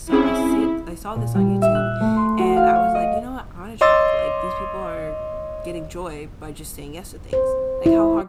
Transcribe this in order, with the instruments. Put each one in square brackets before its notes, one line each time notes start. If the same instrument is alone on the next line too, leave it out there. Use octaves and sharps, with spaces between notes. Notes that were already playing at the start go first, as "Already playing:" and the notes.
[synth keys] C4 C#4 G#4 [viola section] E4
[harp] A#2
G3
E5
F#6
A3
C6
F#4
F5
C#5
D#5
[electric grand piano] C#5 D#5 C6 D6 E6 A6
[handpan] C5
E4